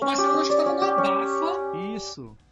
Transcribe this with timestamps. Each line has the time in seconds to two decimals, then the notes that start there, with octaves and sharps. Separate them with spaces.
0.02 C#4
0.18 G4
0.34 C#4
0.50 D5
0.66 C#4
0.82 G4
0.98 C#4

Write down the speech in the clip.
o Barcelona acho que estava no abafa. Isso.